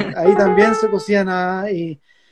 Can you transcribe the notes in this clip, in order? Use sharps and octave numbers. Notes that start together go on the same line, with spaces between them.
G#4
F#4
G#4
A4